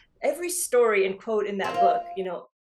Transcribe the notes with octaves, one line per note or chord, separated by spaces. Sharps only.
A#3 C4 F4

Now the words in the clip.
every story and quote in that book, you know,